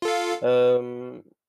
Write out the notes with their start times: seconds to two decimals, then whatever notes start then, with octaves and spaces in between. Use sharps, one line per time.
0.02 F4
0.05 A4
0.08 F5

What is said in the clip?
Um,